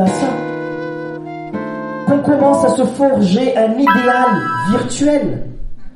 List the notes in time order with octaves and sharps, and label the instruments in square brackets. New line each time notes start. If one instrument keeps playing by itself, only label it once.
[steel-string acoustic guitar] D#3 F4 [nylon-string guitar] A#3 D#5 G#5 [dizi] B4
[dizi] F5
[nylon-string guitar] A3 D4 E5 [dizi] C5
[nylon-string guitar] D3 A3 [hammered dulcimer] E4
[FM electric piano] B5 E6 G6 G#6